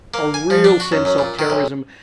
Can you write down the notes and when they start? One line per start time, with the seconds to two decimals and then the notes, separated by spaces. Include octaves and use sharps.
0.14 A#3
0.34 G#5
0.50 F3
0.64 D4
0.80 F#4
0.92 F#2
1.05 F#2
1.18 A#2
1.39 D#3
1.50 B1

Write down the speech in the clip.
a real sense of terrorism,